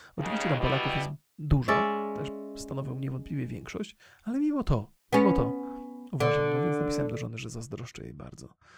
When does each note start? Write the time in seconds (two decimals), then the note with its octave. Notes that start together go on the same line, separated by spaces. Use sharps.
0.19 D#2 C#3
0.59 B2 G3 E4
1.68 G#3 C#4 D5 E5
5.13 B3 C#4
6.20 D3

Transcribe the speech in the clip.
Oczywiście tam Polaków jest dużo, też stanowią niewątpliwie większość, ale mimo to, mimo to uważam, no więc napisałem do żony, że zazdroszczę jej bardzo.